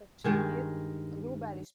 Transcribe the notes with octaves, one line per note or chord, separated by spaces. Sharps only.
G2 D#3 G#3